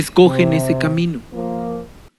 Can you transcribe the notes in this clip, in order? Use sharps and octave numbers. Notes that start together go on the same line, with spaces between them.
C3
F3 A#3